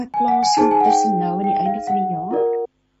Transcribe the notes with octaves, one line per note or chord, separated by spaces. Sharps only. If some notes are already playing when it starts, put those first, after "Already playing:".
G#5
F#5
G#5
D#4 G#4 C5 A5
G#5
F#5
G5
G5
F5
F#5
F4 A#4 D5